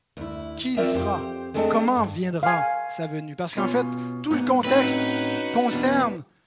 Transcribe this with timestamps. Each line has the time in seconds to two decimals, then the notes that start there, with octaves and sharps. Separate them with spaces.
0.17 D2 E4
0.77 F#3 C4 F4 A#4 D5 E5
0.93 F2 G4 C5
1.54 G#3 A3 C4 D4 A4 D#5
1.96 G2
2.43 F5 G#5
3.57 B2 C#4 F4
4.31 G#2 B3
4.64 A2 C4 C#4 D#4 F#4 B4
5.71 E2 B2 D4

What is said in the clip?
qui il sera, comment viendra sa venue. Parce qu'en fait, tout le contexte concerne